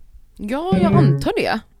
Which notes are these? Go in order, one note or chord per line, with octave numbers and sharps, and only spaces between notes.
F#3
G3
C#3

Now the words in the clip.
ja, jag antar det.